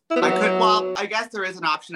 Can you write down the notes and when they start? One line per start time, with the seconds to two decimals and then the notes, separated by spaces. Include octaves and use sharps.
0.11 E4
0.16 B3
0.21 F#3